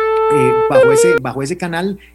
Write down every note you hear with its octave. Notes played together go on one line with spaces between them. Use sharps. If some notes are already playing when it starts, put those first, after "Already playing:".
Already playing: A4
C5
A#4
A4
A#4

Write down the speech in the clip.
eh, bajo, ese, bajo ese canal